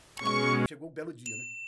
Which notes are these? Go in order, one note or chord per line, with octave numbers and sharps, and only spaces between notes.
B2 G#3 C#4 C#6